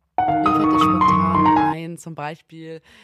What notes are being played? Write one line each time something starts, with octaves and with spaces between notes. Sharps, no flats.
F#5
D#3 F5
D#6
D#3
C#6
C#6
F#2 D#6
C6
F#2 C#6
D#3 C6
A#5
G#5